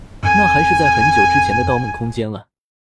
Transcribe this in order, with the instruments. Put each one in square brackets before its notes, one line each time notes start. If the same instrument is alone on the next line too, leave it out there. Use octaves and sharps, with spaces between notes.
[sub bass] F2 [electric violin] G#5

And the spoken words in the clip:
那还是在很久之前的盗梦空间了，